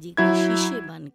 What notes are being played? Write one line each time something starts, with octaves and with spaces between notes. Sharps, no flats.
F#3 E4 G#6